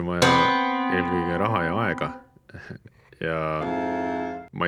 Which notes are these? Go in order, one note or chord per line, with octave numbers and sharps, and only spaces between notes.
B3 C4
F2 G#2 E4 A4 F5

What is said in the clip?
on vaja eelkõige raha ja aega. ja ma